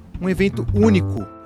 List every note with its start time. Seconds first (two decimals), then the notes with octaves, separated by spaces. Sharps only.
0.14 C#3
0.23 C3
0.37 C3
0.53 A#2
0.68 G2
0.76 F2
0.82 G2